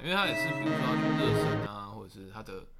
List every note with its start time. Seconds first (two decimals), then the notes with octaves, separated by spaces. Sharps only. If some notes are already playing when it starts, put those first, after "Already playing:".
0.23 C#3 D#4 E5
0.66 D#3 A3 C4 D#4
1.21 A1 A2 G#4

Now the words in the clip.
因为他也是，比如说要去热身啊，或者是他的。